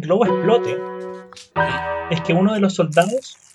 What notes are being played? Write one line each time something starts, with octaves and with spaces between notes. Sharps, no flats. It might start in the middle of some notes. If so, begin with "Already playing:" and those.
F#3 B4
E2 D5 A#5 B5 G6